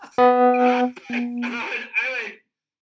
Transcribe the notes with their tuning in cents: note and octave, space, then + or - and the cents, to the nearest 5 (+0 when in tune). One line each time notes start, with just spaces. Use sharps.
B3 +10
B3 -40